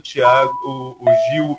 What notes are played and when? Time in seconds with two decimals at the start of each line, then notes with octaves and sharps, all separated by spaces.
0.25 B5
1.07 E5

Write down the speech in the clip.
Tiago, o, o Gil